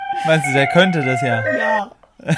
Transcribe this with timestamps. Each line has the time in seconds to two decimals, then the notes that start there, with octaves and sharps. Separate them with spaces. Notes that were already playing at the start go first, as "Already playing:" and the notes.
Already playing: G5
0.44 F#5
0.57 F5
0.68 F#5
1.03 F5
1.31 C5
1.46 D#5
1.60 D#5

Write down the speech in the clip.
meinst du, der könnte das ja? Ja.